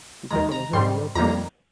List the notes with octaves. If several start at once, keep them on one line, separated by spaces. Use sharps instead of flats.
D#2 D#3 G#3 A#5
A#5
G#2 D#3 G3 C4 C6
F2 D#3 G3 A#3 A#5